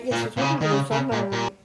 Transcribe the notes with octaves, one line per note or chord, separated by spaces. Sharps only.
A#2
A#2
C#3
D#3
C#3
C#3
A#2
A#2